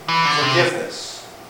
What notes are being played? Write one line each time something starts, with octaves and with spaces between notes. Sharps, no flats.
E3
D3
C3